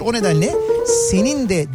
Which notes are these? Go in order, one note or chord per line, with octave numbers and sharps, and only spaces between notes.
G#4
A4
A#4
B4
A#4
C5